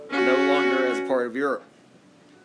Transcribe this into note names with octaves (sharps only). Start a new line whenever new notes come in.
C#4 F#4